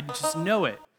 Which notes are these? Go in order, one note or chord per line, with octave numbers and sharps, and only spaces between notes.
B3
D#4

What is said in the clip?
just know it,